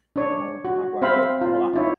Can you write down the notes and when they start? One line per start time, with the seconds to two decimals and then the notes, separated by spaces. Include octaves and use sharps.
0.16 D4 C#5
0.65 F#4
1.02 C4 C5 E5 F5 B5
1.41 F4
1.73 D#4 E4 C#5